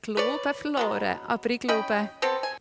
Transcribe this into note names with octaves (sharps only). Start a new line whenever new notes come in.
B4 C#5 D5
F#3 G#3 B3
C#4 D#5 G5 B5
B3 C4 A4
G#5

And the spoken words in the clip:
Glauben verloren. Aber ich glaube,